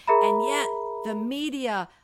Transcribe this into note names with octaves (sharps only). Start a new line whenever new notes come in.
G#4 A#4 E5 A#5 B5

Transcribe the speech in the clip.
and yet the media